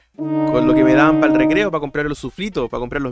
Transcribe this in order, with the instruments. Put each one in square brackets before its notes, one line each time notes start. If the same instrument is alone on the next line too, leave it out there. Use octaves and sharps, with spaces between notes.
[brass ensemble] D3 D#4